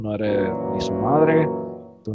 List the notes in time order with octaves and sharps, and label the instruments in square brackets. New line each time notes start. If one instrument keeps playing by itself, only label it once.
[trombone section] F#2 A#2 D#3 E3 F#3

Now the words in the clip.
no eres ni su madre, tú